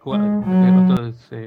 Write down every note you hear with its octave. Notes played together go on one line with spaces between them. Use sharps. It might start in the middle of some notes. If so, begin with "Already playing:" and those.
G#3
F#3